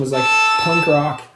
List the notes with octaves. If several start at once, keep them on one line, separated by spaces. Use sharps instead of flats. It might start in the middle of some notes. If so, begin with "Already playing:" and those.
A5 E6